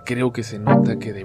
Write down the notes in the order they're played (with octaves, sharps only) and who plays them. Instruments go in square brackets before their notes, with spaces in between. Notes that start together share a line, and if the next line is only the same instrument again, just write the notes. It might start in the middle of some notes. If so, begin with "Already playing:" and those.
[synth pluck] C#3 G3 A#3 D4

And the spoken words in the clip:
creo que se nota que de